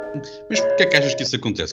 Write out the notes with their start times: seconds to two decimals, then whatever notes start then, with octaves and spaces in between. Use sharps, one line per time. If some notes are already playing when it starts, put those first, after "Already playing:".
Already playing: D#4 G#4 B4 D#5
0.54 F4 G#4 C#5 D#5
0.70 C#5
1.02 D#5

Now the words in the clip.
Mas porquê é que achas que isso acontece?